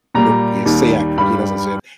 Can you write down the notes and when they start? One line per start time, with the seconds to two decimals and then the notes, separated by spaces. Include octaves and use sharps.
0.14 A#2 G3 A#5
0.66 D#2 D#3 G3
1.18 G2 G3 B5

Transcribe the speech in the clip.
lo que sea que quieras hacer,